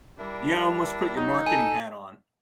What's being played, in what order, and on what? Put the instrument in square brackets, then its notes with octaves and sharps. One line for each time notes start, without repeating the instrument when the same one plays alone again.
[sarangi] G3 [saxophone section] D4 E4 A#4
[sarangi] F#3 [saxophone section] D#4
[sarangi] A4 [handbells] G#5